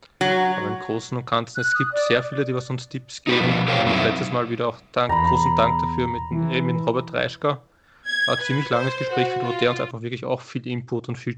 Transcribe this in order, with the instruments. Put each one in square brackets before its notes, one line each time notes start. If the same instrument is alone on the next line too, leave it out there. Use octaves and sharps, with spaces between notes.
[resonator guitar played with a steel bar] F#3
[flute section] F#6
D#6
D5
D5
[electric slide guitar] D#4 G4 B4
B2 F3
G4 A#4 C5 C#5 F5 G5
F#2 B2 F#3 C4 D#4 E4
[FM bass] E2 [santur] A#5 B5
[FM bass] E3
[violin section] G#6
B4
C5
F#4
F4